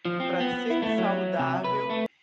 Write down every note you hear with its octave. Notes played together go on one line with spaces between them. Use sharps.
F3
C4
B3
E4
A3
F#3
C3
B4
A3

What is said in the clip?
pra ser saudável